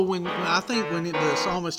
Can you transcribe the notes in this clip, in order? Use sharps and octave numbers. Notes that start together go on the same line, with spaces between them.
D#3 G3 G#3 A#3 B3 C#4
D3
D#3 F3 B3 C#4 B4 C#5